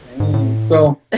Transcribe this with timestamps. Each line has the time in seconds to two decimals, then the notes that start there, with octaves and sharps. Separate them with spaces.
0.20 G#2
0.34 A2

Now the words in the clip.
Dang. So,